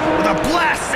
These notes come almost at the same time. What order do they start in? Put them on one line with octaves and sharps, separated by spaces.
D#4 E4 B4 D#5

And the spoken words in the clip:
With a blast